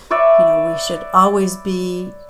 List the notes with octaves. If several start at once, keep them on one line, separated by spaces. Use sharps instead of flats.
B4 C#5 D5 E5